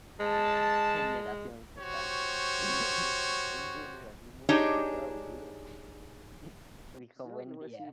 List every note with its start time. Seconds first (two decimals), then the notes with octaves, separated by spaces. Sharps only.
0.20 G#3 A5
1.79 F#4 G4 C5 C#5
4.49 D4 D#4 G4 G#4 C#5 D#5